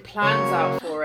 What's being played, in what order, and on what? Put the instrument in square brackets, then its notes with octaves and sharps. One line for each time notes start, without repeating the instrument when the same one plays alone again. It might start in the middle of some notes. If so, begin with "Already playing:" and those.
[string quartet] C#3 F#3 A#3 C#5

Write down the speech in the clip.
plans out for